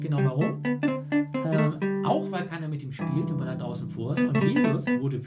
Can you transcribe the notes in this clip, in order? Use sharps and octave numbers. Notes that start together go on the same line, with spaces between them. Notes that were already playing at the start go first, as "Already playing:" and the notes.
Already playing: D2 D3
G3
A3
B3
D4
C4
D4
C4
G3
A3
G3
G2 E3
B3
A3
G3
B3
A3
B3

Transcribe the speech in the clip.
genau warum. Ähm, auch weil keiner mit ihm spielt und weil er draußen vor ist. Und Jesus wurde